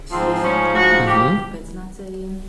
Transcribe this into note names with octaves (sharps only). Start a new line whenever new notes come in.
G#2 F3 C4
C#4
F#4
G4